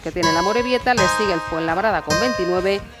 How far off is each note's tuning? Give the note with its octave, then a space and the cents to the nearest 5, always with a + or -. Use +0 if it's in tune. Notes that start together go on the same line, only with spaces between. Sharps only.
C#5 -15 B5 +15
D#4 +0 C5 -5 G#5 +0
C5 +0 D#5 -10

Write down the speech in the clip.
que tiene la Morevieta, le sigue el Fuenlabrada con 29